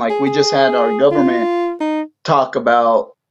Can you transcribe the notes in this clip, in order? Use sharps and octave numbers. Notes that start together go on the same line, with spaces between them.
G#4
G#4
F4
D#4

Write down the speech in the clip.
Like we just had our government talk about